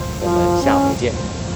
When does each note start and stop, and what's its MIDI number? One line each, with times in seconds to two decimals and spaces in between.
0.23 0.59 53
0.62 0.89 61